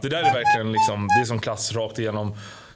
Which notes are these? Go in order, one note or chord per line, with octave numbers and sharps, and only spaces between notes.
G5
G#5
A5
G#5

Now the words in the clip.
Det där är verkligen verkligen liksom, det är som klass rakt igenom